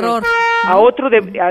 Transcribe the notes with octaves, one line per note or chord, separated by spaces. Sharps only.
A#4